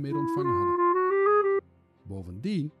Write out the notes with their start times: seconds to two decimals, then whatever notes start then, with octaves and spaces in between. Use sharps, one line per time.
0.10 E4
0.38 F#4
0.43 F4
0.77 F4
0.93 F#4
1.10 G4
1.26 G#4
1.42 G4